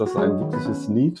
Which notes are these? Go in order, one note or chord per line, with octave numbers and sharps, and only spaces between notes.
F#4
F#3 G#3 G#4
D#3
B3 B4
C#4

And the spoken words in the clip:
das ein wirkliches Need